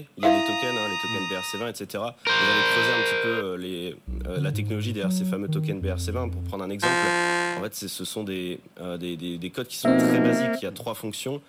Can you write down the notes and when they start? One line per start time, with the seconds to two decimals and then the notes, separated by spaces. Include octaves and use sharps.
0.23 E4 A#4 E5 F5 A#5 D#6
2.27 A#4 C5
4.07 B1
4.36 D3
4.53 G#2
5.03 F#3
5.48 D#3
5.81 F2
6.83 F3
9.85 B2 F3 A#3 C4 D#4 E5